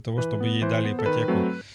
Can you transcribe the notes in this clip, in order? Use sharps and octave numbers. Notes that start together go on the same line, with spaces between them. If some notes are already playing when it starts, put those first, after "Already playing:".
E3 B4
B3
E3 C5
B3
A4
D#3 B4
F#3 A3 C4